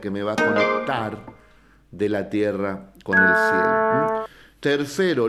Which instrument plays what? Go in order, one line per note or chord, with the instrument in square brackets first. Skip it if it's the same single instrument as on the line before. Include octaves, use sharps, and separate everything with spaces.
[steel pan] A#3 A#4 [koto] D#4
[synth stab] G#3 C6 D6 [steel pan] C5
[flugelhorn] A3 [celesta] F#6 G#6